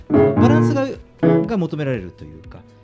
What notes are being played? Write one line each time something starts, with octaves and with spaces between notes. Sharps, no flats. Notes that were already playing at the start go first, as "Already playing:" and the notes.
D3
A2 C#3
A#2 D3
C#3 E3